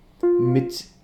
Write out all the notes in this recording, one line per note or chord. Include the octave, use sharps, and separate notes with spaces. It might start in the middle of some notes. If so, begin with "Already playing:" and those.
F4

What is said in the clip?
mit